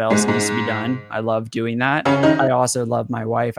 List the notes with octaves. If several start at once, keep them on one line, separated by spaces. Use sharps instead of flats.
G#2 G#3
G#2 G#3
C#3 C#4
D#3 D#4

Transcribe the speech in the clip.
else needs to be done. I love doing that. I also love my wife.